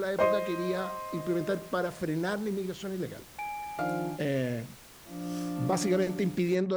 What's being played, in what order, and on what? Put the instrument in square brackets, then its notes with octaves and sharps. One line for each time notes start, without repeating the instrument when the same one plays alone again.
[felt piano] C5 D#5 C6
[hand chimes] G#5 D7
[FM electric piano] D#3 D4 [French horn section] F3 [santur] F5
[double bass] F3 D4